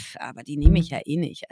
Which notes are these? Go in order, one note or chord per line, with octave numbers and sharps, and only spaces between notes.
E3